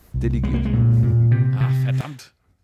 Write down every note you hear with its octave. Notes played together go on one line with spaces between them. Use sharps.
C2
C2 G#3
A#3
G#3
A#2
A#2
C3
C3